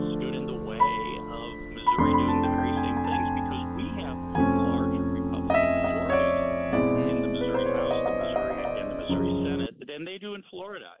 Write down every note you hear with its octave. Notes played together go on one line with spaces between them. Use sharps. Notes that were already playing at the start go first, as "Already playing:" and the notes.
Already playing: D3 F3 A3 D4
B5
B5
F2 C3 F3 A3 D4 C6
B5
A5
G5
G5
G#5
G#5
A5
G#5
F2 C3 F3 A3 C#4 G#5
D#5
E5
D#5
C#5
D5
B2 G#3 C4 E4 D5
B4
C5
C#5
D5
D#5
D#5
E5
D#5
D#5
D5
D#5
F#2 C#3 F3